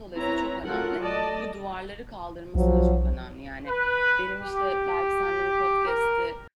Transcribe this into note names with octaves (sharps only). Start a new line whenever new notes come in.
C4 E4 B4 C#5 A#5
F#3 A3 F4 A4 A#4 F#5
A3 D5 D#5 A5
B1 F3 F#3
B4
G4
A#4